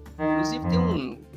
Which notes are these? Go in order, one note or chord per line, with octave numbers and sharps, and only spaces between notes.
D#3
F2